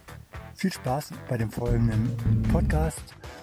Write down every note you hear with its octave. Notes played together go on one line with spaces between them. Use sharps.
A#2 C#3
F2 A2
C#2 C#3
D#3